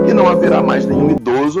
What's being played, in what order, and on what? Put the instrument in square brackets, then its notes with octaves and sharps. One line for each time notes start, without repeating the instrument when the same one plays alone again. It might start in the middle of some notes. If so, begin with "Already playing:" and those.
Already playing: [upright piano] F3 G#3 C#4 [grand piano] B4
[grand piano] C5
[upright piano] F3 G#3 C#4
F2 D3 G3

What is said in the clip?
e não haverá mais nenhum idoso